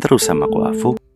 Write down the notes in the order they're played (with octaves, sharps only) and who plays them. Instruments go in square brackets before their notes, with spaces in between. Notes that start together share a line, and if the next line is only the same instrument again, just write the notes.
[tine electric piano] A3 A4
A3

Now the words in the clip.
terus sama Koafuk